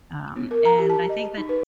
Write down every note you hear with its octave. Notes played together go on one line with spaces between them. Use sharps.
B3
A#4
A#5
G4
A5
D#5
G#4
D#4
B4